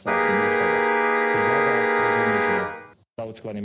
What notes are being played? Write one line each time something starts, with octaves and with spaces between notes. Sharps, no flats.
A#3 D#4 G4 G#4 A#4 B4